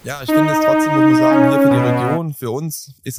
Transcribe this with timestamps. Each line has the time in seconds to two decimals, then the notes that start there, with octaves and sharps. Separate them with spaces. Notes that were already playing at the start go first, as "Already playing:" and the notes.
0.28 D#4
1.30 C#4
1.70 B2